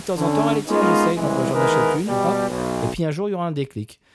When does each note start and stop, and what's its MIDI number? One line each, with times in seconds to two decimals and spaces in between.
0.17 0.56 50
0.17 0.56 61
0.67 1.07 56
0.67 1.07 58
0.67 1.07 59
0.67 1.07 61
0.67 1.07 63
0.67 1.07 65
1.15 1.51 36
1.15 1.51 52
1.15 1.51 56
1.52 1.93 51
1.52 1.93 52
1.52 1.93 56
1.52 1.93 59
1.52 1.93 70
2.07 2.48 47
2.07 2.48 55
2.48 2.90 35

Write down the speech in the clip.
de temps en temps, allez tiens, j'essaye, j'en achète une, hop, et puis un jour il y aura un déclic.